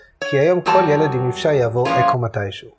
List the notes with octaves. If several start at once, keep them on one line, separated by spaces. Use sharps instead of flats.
C#5
E2 F#3 G3 F#4 A#4 A5
F3 G#3 A#3 C#4 E4 F4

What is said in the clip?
כי היום כל ילד עם יבשה יעבור אקו מתישהו.